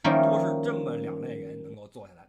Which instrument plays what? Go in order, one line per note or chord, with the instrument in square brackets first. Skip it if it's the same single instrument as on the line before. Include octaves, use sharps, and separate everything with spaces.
[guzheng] D#3 F3 G3 A#3 C#4 E4